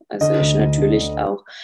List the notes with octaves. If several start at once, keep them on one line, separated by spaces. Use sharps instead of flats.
D3 D#5
D2
D2
D3
D3